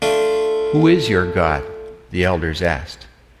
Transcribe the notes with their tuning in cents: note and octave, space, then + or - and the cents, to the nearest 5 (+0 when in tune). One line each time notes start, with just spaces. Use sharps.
A3 +0 D4 +0 F4 -5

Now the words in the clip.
Who is your God? The elders asked.